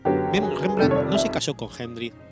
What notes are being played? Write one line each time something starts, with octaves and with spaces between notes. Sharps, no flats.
F#2 D3 F#3 B3 G4
G4
G#4
G#4
F2 C3 D#3 G3 A4
C#5
D5
E5